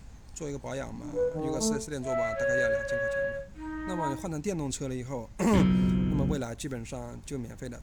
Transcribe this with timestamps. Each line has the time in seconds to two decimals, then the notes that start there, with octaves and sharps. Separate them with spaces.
1.01 D4
1.14 B4
1.33 D#3
1.58 A3
2.03 E5
2.35 C#5
2.86 C#5
3.56 D#4
5.53 F#1 B1 F2 G#2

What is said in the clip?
做一个保养嘛，有个 4S 店做吧，大概要两千块钱吧。那么你换成电动车了以后，那么未来基本上就免费的。